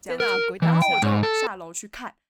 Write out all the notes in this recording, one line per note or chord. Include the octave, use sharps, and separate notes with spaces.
A#4
E3
G5
G#2
A4